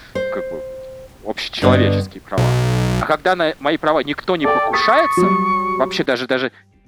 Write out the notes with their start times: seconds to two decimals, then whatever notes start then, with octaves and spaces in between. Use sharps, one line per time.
0.15 C5
1.62 G2 D3 B3 D4 D#5
2.38 B1
4.44 A4 D5 G5
4.73 C#6 D#6 A6 B6
5.17 F#3 G3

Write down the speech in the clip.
как бы общечеловеческие права. А когда на мои права никто не покушается, вообще даже, даже